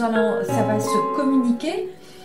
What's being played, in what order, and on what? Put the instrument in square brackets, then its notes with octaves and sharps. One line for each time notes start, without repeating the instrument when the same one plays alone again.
[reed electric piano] A#4 F6 G#6
[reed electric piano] A#2 [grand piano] G3 C4 C#4
[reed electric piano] A4 C6
F#4